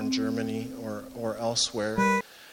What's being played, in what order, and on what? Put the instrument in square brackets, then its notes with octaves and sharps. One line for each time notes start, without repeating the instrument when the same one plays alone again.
[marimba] C4
[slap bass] G3 [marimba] A#4 [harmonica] B4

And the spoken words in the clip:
in Germany or, or elsewhere.